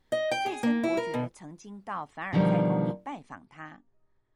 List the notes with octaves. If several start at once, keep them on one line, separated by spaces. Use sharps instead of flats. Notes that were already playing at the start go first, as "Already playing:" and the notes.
D#5
G5
G#4
A#3
E4
A#4
B2
B2 D3 D#3 F3 G3